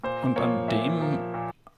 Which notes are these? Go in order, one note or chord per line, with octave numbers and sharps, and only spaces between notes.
A#2 C5
F3 A#3 C#5
A#2 E5
F3 A#3
A#2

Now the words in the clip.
und an dem